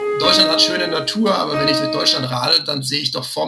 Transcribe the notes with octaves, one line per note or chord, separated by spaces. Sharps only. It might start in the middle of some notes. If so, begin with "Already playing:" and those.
Already playing: G#4
D#4
D#4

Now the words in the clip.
Deutschland hat schöne Natur, aber wenn ich durch Deutschland radel, dann sehe ich doch vor